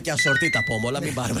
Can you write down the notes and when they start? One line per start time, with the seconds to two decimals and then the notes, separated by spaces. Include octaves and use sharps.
0.19 B6
0.27 F#6
0.36 A#6
0.45 C7
0.53 B6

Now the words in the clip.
και ασορτή τα πόμολα, μην πάρουμε